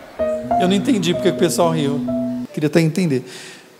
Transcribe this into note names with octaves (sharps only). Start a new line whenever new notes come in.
A#3 D#5
B2
F5
B2
G3
B2 D#5
A#3
B2
B2
B2 E5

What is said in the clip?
Eu não entendi porque o pessoal riu. Queria até entender.